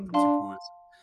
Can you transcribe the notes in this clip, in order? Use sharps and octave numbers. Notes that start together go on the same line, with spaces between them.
D4 F5 A5 C6